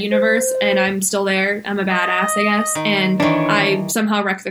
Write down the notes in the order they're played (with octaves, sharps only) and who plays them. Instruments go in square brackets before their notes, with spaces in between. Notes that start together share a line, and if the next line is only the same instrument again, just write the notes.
[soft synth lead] C5
[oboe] D#5
[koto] D#3
[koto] D#3 E3 [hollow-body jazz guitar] D4 [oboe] C#5